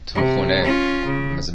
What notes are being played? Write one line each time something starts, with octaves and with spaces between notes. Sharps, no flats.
C3
C#4 F4
C#3